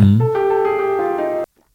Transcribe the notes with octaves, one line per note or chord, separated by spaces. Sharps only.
A4
G4
A4
G#4
G4
F4
D#4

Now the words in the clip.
Mhm.